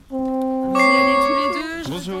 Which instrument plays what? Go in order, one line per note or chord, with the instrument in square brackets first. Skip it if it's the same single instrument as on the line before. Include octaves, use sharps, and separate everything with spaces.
[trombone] C4
[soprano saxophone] C#5 [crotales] D6 C7